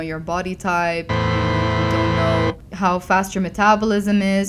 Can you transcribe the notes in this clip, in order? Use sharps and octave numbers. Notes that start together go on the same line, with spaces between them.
E2 A2 C5 B5